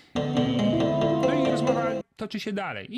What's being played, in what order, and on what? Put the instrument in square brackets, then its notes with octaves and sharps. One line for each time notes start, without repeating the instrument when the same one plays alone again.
[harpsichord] D3 [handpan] B3
[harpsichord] D3
[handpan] C4
[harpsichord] G#3
[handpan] E4
[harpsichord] D3
[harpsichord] D3 [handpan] F4
[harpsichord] C4
D3
C4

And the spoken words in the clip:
i no i rozmowa toczy się dalej.